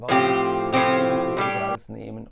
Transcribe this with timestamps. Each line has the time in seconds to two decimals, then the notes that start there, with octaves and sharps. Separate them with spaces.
0.08 A2 F3 C4 G4
0.73 A2 F3 C4 G4
1.37 A2 G3 D4 G4